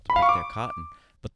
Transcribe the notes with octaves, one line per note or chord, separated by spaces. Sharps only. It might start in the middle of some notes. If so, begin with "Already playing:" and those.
B5
F5
C#6
D6